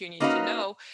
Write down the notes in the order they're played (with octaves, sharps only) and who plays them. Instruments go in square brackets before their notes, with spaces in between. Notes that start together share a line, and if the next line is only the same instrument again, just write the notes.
[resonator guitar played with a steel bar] A#3 C#4 D#4 F#4 B4 F5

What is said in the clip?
you need to know.